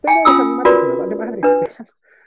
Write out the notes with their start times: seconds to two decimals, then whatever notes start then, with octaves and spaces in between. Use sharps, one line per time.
0.07 G5 G#5
0.25 C#4 F4 D#6 E6
0.65 F4 F#4 A#4 B4 D5
1.43 D4 B4